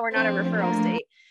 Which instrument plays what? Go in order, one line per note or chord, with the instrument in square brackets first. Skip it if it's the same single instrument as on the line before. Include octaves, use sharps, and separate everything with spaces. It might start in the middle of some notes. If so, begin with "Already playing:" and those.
[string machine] F3 A3 D4 F4 [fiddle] C4
[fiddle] A#3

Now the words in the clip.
we're not a referral state.